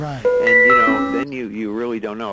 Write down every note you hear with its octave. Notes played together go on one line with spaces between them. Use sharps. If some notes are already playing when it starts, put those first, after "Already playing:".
B4
B6
E6
C#4